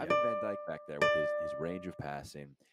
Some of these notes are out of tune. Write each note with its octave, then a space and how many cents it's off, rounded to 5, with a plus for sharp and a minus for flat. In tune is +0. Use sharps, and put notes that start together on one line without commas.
D5 +20
D5 +20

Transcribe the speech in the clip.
having Van Dijk back there with his his range of passing,